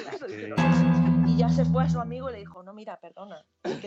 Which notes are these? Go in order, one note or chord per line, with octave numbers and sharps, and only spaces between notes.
E2 F3 B3 G#5 A5